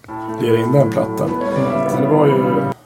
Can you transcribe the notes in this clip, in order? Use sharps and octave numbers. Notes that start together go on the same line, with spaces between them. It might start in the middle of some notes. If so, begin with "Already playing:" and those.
A2 A4
A3
A2
A3
F#3
A2
B3 B4
C#5
G3
D5
C#3 E5
B3
E3
G3
C#3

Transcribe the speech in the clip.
lirade in den plattan. Right. Men det var ju